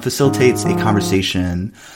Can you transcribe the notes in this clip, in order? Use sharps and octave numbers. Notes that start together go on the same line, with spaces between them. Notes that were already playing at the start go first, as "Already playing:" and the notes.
G#2
F3